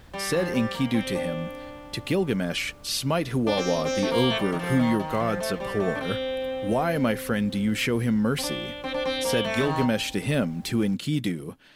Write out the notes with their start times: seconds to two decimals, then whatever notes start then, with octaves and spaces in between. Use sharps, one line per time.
0.13 G3
0.34 F3
0.55 G3
0.74 A#3
0.94 C4
1.15 D4
3.47 D4
3.57 C4
3.85 C4
4.03 A3
4.11 A#3
4.30 A3
4.40 G3
4.52 D#3
4.59 F3
4.79 D#3
5.00 D#3
5.20 F3
5.40 A3
5.54 F3
5.60 G3
5.80 A3
5.95 D4
6.01 C4
8.38 C4
8.43 D4
8.84 C4
8.94 D4
9.05 C4
9.25 A#3
9.44 A3
9.60 D3
9.65 D#3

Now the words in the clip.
said Enkidu to him, To Gilgamesh, smite Huwawa, the ogre who your gods abhor. Why, my friend, do you show him mercy? Said Gilgamesh to him, to Enkidu,